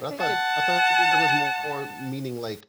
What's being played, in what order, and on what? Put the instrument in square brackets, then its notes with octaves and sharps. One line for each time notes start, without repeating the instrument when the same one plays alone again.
[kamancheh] F#5 A5